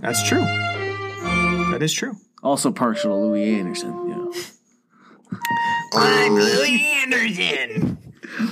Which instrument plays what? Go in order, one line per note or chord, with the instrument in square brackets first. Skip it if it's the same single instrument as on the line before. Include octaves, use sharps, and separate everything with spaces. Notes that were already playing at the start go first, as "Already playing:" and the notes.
[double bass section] G#2 [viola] F5
[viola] G4
[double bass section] D2 F3 [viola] F4 D6
[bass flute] D5
F4
[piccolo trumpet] A#5
[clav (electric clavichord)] D3 D#3 [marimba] A3 A4 [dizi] G#4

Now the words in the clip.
That's true. That is true. Also partial to Louie Anderson. You know, I'm Louie Anderson.